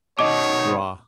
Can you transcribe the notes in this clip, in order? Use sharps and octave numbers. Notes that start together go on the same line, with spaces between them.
B2 D#3 C#5 D#5 D6